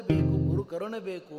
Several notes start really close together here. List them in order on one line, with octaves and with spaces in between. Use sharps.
D#3 F2 C3